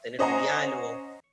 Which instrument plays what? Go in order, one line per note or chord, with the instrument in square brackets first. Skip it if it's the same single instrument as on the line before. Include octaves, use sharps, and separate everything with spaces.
[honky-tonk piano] C#4 C5 D#5 F#5 G#5 A#5